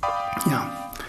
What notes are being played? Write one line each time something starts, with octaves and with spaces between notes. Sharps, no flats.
D5 F5 G5 B5 D6 D#6